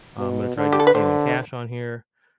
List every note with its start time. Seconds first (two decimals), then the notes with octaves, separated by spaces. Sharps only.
0.18 B2
0.57 D3
0.73 G4
0.80 A4
0.87 B4
0.95 D3 C5